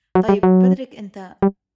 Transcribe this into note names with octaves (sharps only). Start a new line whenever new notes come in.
F#3
G3
F#3
G3